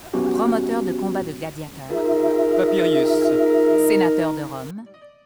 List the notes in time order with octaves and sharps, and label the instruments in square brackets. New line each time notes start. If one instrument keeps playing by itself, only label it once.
[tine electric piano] F#3 B3 C#4 F#4 G4
[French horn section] D#4 A#4 [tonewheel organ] F4 G#4 E5